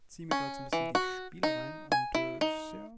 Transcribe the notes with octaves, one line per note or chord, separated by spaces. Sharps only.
C#4
E3
F#4
D#4
G#5
E4
D#4